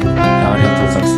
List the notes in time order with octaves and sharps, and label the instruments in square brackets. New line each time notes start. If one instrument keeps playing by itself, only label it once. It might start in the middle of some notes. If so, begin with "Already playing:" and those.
[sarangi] F4
C#4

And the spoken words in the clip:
いやありがとうございます。